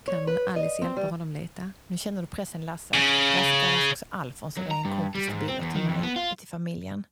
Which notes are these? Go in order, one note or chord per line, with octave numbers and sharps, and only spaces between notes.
C#5
B4
D#5
C4
G3
C#3
F#3
A#5
G2
G3
G#2
C4
E2
D#3
F2
B3
F4